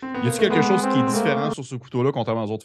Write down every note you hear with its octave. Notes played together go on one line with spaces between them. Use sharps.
C4
B3
A#3
A3
G#3 B3
C4
G#3
A3 A#3